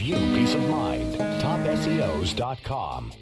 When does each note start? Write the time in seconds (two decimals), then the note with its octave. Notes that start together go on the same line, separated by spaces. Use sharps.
0.12 G3 B3 D#4 D#5
1.19 A2 D#3 G#3